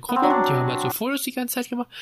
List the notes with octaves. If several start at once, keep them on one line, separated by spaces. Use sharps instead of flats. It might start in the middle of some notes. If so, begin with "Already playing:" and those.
B3
C4
F#3
D4